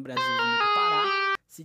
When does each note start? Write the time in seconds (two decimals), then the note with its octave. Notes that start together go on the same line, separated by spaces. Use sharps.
0.17 C5
0.39 A#4
0.60 G#4
1.04 G4